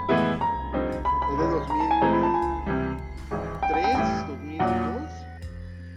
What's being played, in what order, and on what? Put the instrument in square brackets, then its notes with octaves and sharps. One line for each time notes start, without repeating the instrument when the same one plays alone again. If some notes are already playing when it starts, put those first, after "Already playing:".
Already playing: [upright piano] B5
[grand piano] A2 E3 G#3 B3 E4
[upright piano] A#5
[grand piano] F2 D3 G3 C4 D#4
[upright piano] B5
B5
[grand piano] G#1 G#2 D#3 G#3 C#4
[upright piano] A#5
A5
G#5
[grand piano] A2 E3 G#3 C4 [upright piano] A#5
[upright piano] B5
A5
G#5
[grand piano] C3 E3 G3
G#1 G#2 E3 G#3
[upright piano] G5
G5
G5
[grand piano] A1 A2 E3 G3 [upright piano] G5
[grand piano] A#1 A#2 F#3 [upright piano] F#5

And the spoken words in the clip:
Ajá. Es de 2003, 2002.